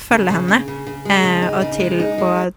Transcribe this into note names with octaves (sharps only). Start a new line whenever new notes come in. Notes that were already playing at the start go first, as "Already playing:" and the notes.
C#3
C#3
C#3
C#3
C#3
G#3
C#3
D#4
C#3
G#3
D#4
G#3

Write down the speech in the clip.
følge henne. Eh, og til å